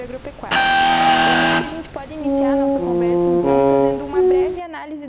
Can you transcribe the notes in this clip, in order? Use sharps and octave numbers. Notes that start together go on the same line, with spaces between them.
E2 G5
C#4
F3
C#3
F#4